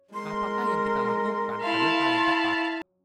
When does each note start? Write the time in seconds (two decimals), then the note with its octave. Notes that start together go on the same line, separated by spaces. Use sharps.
0.14 G#3 A#4 C6
1.62 E4 F5 A5 C6